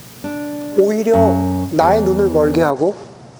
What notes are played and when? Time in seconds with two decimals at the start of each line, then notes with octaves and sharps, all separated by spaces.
0.24 D4
1.14 F#2
1.81 E2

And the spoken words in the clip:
오히려 나의 눈을 멀게 하고